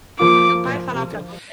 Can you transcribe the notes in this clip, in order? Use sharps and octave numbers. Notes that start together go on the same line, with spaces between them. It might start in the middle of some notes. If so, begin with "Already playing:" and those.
F3 A#3 F4 D6